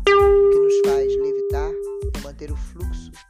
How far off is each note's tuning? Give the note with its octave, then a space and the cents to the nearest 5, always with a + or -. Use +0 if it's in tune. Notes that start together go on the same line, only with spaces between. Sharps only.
G4 +40